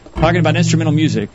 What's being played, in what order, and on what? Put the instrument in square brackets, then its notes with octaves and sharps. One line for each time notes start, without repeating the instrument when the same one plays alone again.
[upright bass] A#2 E3